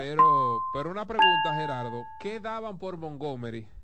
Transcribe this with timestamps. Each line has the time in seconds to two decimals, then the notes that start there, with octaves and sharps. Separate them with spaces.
0.19 C6
1.19 A5 G#6 F7